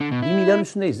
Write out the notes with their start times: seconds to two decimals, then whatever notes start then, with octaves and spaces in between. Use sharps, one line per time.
0.01 D3
0.12 B2
0.22 E4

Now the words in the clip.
Bir milyar üstündeyiz